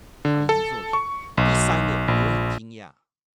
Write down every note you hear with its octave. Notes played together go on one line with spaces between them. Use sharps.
D3
A4
C#6
B1
A#1